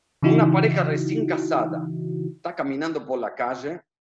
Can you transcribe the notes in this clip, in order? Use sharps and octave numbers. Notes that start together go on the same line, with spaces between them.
C#3 E3 D#4 E4 F#4